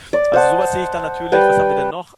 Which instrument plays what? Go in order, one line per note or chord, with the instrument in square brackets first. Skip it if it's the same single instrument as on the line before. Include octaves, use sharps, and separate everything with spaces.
[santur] D5
C5 D#5 F#5 A5
G3 B4 D5 G5